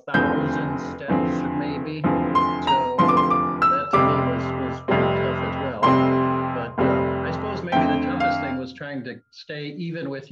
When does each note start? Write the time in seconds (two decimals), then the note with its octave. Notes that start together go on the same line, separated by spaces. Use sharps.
0.14 F1 E2 D3 F3 C4 G6
1.08 F1 E2 D3 F3 C4
2.04 F1 E2 D3 F3 C4
2.35 C6
2.67 A#5
2.98 F1 E2 D3 F3 C4 C6
3.08 D6
3.17 C6
3.30 D6
3.62 E6
3.93 F1 F2 C3 G3 C4 D6
4.88 F1 F2 C3 G3 C4
5.83 F1 F2 C3 G3 C4 C6
6.78 F1 F2 C3 G3 C4
7.72 F2 D3 A3 C4 G5
8.20 F5